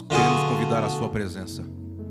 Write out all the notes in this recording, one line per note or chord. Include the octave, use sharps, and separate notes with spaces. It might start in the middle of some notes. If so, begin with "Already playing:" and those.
D3 F4 F#4 G#4